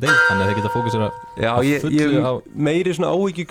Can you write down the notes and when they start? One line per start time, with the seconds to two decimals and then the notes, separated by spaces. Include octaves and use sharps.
0.06 B4 A#5 F6 G6